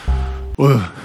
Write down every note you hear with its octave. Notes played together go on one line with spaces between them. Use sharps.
C2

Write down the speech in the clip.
Uh,